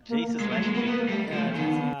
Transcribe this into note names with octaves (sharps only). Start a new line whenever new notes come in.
A#3
A#3
G#3
F#3 A3
G#3 A#3
A#3 B3
A#3 B3
A#3
G3 A3
F3 A3
A#3
D#3 B3
B3